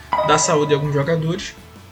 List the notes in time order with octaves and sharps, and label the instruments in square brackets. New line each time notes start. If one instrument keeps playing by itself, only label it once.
[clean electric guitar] B5
D#5
B5
C#5
B5